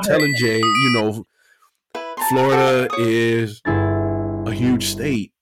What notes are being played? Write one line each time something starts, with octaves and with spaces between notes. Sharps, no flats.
B6
D#6
D7
E4 B4
A5 A#5 C6
F#4 A4 G5
F5
C#5 D#6
G1 E4 G#4 A6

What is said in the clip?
telling Jay, you know, Florida is a huge state.